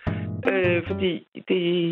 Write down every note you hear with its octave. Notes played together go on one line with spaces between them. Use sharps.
G2 A#2 E3 G#3
C4
G#2 B2 F3 F#3
F#2 G3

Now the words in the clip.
Øh, fordi det